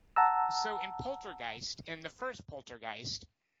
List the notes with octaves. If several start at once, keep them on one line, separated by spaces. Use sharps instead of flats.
F#5 A5 A#5 E6